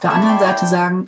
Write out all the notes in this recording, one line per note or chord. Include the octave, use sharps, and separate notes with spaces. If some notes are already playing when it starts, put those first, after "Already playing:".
E4 A4 D5 E5 A5
D6
G5 C6
G5